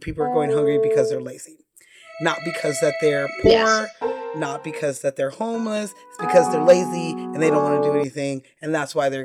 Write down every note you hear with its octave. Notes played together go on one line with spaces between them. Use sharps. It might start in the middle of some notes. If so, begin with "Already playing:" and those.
B3
A3
E5 C#7
C4 A#4 C5 A5
B4
B3 G#4
F#3
A3 C#4 D4 C5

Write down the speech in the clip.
People are going hungry because they're lazy. Not because that they're poor, Yes. Not because that they're homeless. It's because they're lazy and they don't want to do anything and that's why they're